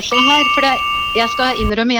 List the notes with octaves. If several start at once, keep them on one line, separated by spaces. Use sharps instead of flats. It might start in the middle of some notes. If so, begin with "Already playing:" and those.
D6 C#7 F7 G7